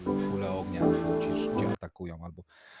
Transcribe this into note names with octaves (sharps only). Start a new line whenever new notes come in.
D3 G3 B3
E3 A3 D4 G4
A2 G3 B3